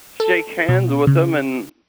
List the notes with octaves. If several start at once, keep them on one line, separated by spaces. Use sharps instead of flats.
A4
B2
C#3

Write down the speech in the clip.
shake hands with them, and